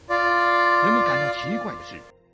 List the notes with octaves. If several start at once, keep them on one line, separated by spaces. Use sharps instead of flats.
F4 D5